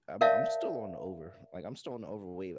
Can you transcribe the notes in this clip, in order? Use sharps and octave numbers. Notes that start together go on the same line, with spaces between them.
A#4 C#5 D5 E5 F5 A5